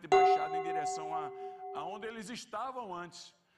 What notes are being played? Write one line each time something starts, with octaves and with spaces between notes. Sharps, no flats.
G4 F#5